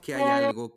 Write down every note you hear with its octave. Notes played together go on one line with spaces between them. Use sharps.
C#4